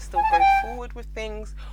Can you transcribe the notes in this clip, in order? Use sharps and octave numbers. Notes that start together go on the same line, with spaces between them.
G#5
A5
G#5
G5